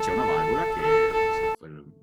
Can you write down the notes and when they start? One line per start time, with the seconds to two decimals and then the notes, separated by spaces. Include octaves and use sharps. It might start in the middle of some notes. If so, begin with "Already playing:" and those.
Already playing: A4
0.81 A4
1.12 A4